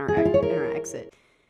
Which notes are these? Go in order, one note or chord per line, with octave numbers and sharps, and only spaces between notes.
G#4
E4
F4
C#5
A#4